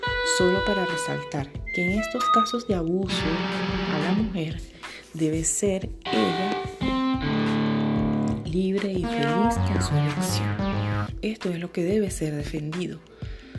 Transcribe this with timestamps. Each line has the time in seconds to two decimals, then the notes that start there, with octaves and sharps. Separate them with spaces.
0.03 B4
1.67 C7
1.96 E5
2.17 D#6
3.09 F#3 G3
6.07 G4 F#5
6.82 C4
7.22 A2 D3
9.04 A#3
9.56 F#2
9.91 D3
10.17 F#3
10.29 G#2
10.59 G3
10.73 G#2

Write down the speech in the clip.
solo para resaltar que en estos casos de abuso a la mujer debe ser ella libre y feliz con su elección. Esto es lo que debe ser defendido.